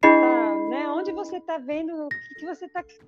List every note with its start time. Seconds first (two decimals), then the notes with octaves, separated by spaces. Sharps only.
0.03 D4 E4 G#4 D#5 B5 C7
2.11 A#6